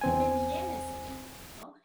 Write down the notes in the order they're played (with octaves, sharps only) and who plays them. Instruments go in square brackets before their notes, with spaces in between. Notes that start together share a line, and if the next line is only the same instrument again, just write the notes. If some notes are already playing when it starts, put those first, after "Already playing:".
[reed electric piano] E2 C4 G#5